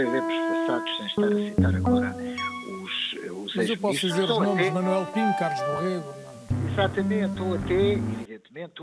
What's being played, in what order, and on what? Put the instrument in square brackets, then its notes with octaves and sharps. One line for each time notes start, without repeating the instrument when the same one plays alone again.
[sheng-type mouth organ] E4
[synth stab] G#3
F#2
B3
C#6
[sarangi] D4
F#4
D4
G5
D5
[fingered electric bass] G2 C3 B3
G3
G2
F1
G#2 A#3